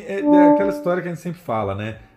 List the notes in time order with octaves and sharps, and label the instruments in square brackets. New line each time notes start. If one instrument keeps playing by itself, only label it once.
[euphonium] D4